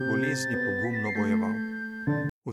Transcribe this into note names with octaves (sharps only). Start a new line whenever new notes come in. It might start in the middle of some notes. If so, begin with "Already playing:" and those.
Already playing: C3 G6
A6
B3
B6
A6
C7
A3 G6
D3 A6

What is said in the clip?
bolezni pogumno bojeval. V